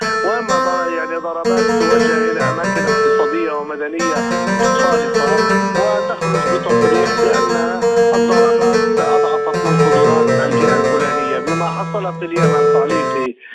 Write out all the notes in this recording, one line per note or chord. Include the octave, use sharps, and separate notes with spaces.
A3
C4
A#3
A3
A#3
A3
A#3
A3
C3
G3
G3
A3
C4
A#3
F3
G3
A#3
C4
C4
A#3
A3
G3
A3
G3
F3
E3
D3
C3
A#2
D3
F3
A3
A#3
C4
A#3
A#3
A#3
A#3
A3
A#3
A#3
A3
D3
F3
E3
D3
C3
A#2
C3
A#2
D3
C3
C3
D3
E3
E3
D3
C3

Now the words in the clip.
وإما يعني ضربات توجه إلى أماكن اقتصادية ومدنية خالصة. وتخرج بتصريح بأن الضربات أضعفت من قدرات الجهة الفلانية بما حصل في اليمن تعليقي